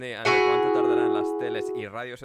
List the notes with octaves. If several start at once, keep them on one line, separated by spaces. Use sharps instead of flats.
E4 F#4 G#4 F#5